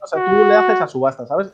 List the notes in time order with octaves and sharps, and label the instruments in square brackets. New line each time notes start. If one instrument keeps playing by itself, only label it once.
[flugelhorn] F#4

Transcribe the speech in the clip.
O sea, tú le haces a subasta, ¿sabes?